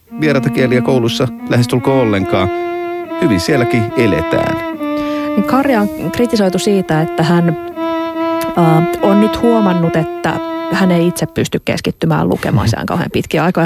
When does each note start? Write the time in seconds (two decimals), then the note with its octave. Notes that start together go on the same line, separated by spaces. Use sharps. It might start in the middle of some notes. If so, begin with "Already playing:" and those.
0.12 A#3
1.39 B3
1.80 C#4
2.24 F4
3.08 E4
3.50 F4
3.92 E4
4.77 D4
5.62 D#4
6.04 E4
6.47 F4
6.90 F4
7.74 E4
8.17 E4
8.59 F4
9.01 E4
9.43 E4
9.86 F4
10.29 E4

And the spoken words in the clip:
vieraita kieliä koulussa lähestulkoon ollenkaan. Hyvin sielläkin eletään. Niin Karja on kritisoitu siitä, että hän on nyt huomannut, että hän ei itse pysty keskittymään lukemaan sen kauhean pitkiä aikaa.